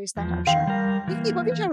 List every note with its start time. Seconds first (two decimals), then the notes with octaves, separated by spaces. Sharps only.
0.16 E2 F3
0.47 D#3 F5 G5 C6
0.67 G3 A#4
1.08 E3 A#3
1.52 A#3